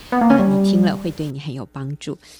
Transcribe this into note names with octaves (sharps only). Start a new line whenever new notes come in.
B3
A#3
C#4
G3